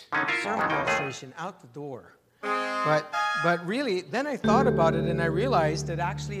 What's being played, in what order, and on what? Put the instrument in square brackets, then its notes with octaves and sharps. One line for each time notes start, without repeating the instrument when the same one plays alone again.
[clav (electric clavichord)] D3 D#3 C#4 D#4
E4 F4 A#4 E5
G2
F2 G#2 D#3 F#3 G#3 A3
C#2 B2 D#3 A#3 D#4 G5
D#2 D#3 F3 A3 G#4
[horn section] G#3 C4
D#5 F5 G#5
[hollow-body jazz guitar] D2 [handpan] F#3 A3 [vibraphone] G4